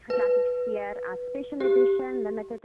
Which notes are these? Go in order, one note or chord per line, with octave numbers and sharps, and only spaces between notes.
B4
G4